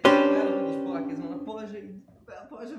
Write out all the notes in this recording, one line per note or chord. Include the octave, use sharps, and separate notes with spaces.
C#4 D4 G4 B4 C5